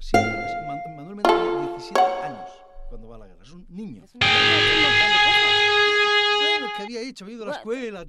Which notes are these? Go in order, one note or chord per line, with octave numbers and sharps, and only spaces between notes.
F5
F4 A4
C#5 F#5
G#4 G5